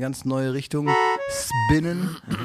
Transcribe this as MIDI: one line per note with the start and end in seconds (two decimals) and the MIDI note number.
0.87 1.15 66
0.87 1.15 69
0.87 1.15 82
0.87 1.15 83
1.18 1.40 73
1.51 1.71 82